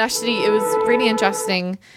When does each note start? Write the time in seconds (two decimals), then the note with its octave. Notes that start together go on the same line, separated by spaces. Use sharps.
0.14 A4 B4